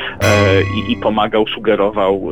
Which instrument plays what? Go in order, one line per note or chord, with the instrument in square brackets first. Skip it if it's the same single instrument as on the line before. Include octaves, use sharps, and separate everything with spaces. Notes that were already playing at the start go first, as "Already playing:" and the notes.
[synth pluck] G2 C#6 B6 C7 D#7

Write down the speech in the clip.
e, i, i pomagał, sugerował.